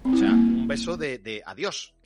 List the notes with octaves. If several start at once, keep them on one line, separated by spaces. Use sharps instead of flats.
C4
E4
G3
A#3